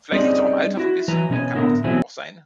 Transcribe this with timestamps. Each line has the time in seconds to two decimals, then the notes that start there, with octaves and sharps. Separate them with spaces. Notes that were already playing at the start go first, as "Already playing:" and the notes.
0.12 G3 C4 C#4 D#4 G#4 D5
0.77 E4 F#4
1.08 E3 F#3 B4 G#5 A#5
1.30 B2 C#4 A#4 G#5
1.55 A2 D3 B3 A#4
1.84 B2 E3 F#3 A3 C4 G#5